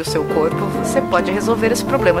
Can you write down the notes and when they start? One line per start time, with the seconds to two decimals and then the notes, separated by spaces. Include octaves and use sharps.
0.07 D2 A4
0.18 G4
0.29 D3 G3 A#3 G4
0.41 G4
0.51 D2 F4
0.74 D3 G3 A#3 F4
0.84 E4
0.94 A2 F4
1.19 G3 D4
1.42 A2
1.64 G3 D4
1.86 C2 F4
1.99 A4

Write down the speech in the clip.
o seu corpo, você pode resolver esse problema.